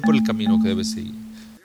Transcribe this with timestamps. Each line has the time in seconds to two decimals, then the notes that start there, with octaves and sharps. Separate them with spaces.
0.04 A3
0.46 A3